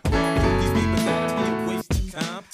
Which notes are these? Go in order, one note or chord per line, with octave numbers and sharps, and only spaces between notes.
E3 C#4 E4 A4
B2 F#3 C#4 A4
A2 A3 E4
E2 E3 B3 E4 A4
A2 A3 F#4 A4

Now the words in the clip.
I rob ODB, but that'd be a waste of time.